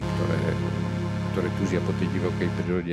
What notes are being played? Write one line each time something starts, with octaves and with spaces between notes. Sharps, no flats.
C#2 G#2 F3